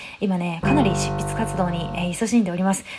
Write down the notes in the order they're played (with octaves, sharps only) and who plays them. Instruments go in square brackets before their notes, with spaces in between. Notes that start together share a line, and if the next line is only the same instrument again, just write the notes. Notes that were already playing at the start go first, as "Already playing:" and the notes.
[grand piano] G1 G3 D#7